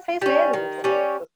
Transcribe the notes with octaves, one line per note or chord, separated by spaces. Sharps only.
G3 C#4
D#3
G3 C#4